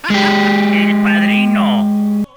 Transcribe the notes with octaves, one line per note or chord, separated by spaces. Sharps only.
G#3 G4